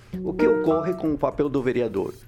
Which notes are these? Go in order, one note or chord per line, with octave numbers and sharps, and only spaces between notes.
F#3
D#4 A#4
E5 D6